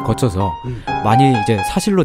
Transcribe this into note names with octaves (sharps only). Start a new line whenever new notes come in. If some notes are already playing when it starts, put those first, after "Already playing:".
Already playing: C#2 C#3 G3 C6
A#5
C#2 C#3 G3 G#5
G5
G#5
G#5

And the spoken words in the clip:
거쳐서 많이 이제 사실로